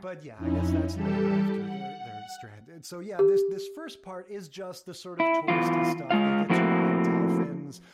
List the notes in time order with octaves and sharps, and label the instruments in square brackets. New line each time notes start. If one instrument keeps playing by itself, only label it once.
[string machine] F2 C#4 D#4 E4
E3 G3 G4 A4 A5 G6
F#5
[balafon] G4
[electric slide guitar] E4
E2 A#2 E3 F4
G#3 F4 F5
A2 F3 A#3 C4 E4 F#4